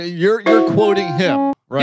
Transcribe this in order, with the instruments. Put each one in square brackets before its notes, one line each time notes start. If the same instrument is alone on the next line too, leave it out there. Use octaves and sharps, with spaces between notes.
[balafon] E4 C5 E5 [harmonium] F#4
[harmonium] F4 G5
C#4